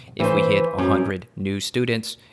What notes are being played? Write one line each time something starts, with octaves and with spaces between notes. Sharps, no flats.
E3 C5
F#2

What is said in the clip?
if we hit 100 new students,